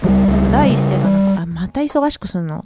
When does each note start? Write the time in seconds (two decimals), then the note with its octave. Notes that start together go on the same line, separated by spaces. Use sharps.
0.04 F#3
0.08 C#2 G3
0.28 C#2
0.49 C#3
0.69 C#3